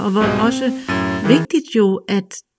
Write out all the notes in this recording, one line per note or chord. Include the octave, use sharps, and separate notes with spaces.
C2 G#2 B2 G#3 G4 D#5
C4
F#2 A2 A6 D#7
D#3 E3 G#4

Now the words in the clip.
Og hvor også vigtigt jo, at